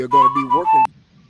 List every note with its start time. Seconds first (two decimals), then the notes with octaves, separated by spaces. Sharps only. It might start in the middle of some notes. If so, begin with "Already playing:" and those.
0.12 B5
0.22 C#6
0.35 D6
0.50 B5
0.65 A5